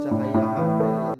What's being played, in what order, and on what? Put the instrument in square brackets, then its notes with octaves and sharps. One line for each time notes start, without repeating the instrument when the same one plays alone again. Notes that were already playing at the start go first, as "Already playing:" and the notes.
Already playing: [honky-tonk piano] D4
A2
A2
E3
A3